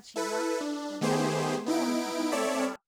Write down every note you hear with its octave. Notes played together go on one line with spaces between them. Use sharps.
E4 A4 B4
D4
D#3 A3 B3 G4 G#4 C5
B3 D#4 E4 D7
C4 A4 C#5 D5 E5